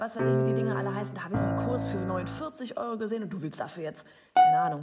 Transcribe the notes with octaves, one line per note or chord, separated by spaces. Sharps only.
C3
A1
F#5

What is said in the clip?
was weiß ich, wie die Dinge alle heißen, da habe ich so einen Kurs für 49 Euro gesehen und du willst dafür jetzt, keine Ahnung,